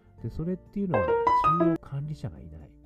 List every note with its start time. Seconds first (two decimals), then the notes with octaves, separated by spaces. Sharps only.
0.94 C5
1.08 A#4
1.27 B5
1.44 D#6
1.60 E4